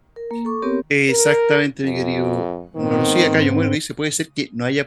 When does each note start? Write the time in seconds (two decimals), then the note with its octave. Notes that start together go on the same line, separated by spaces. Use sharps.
0.16 A#4
0.31 A#3
0.45 A4 C#6 D6
0.62 B3 C4 G4 A#4 C#5
1.10 A#4
1.84 F2
2.76 G#2 D#3 B3 C4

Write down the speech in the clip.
Exactamente, mi querido no lo sé, acá yo muero dice, puede ser que no haya